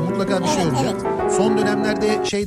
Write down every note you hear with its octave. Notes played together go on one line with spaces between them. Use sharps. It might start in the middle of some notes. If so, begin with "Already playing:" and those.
Already playing: B2 B4 C#5
G3
C4
C#2
B2
G3
E3 G4 A4
F#4 G#4
G#3
F#4
C#3 G4
C#3 F#4
E3
G#3
F#4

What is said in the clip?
Mutlaka bir şey Evet, olacak. evet. Son dönemlerde şey